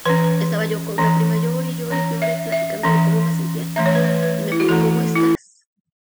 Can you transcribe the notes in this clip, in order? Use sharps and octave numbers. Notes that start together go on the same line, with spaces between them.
E3 C#4 B4
E3 C#4
E3 C#4 C#5
E5
E5
E3 C#4
E3 A3 C#4 E5
C#5
B4
C#5
B4
E4
F#4
E3 A3 C#4 A4
E4